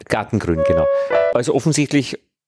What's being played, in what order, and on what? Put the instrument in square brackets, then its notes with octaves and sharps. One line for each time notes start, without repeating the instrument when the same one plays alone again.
[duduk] C#5
[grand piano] B4 D5 E5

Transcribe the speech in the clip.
Gartengrün, genau. Also offensichtlich